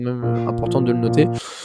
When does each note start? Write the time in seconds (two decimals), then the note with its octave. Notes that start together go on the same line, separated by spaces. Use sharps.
0.22 A#2
0.64 F3
1.06 A#2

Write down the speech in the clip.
même euh, important de le noter.